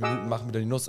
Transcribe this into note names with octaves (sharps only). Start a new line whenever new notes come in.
F#4 G#4 D#5 F#5 D6 E6